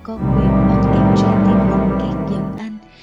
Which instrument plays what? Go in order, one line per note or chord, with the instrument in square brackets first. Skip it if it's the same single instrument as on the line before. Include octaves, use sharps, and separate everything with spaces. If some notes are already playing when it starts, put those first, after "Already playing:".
[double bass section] B1 A2 C3 D#3 G3